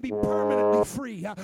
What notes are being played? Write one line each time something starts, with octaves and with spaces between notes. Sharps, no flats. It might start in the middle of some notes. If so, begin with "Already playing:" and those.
G#2